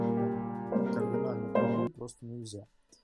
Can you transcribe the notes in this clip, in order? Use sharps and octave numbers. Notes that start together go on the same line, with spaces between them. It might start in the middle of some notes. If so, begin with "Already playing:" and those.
Already playing: A#2 G3 A#3
G4
C3 G3 A#3 C5
A#4
G#4
A#4
A#2 G3 A#3 C5